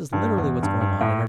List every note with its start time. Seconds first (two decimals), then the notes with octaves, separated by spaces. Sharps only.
0.13 G2
0.38 E2
0.63 G2
0.81 G2
1.01 A2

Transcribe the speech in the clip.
is literally what's going on in our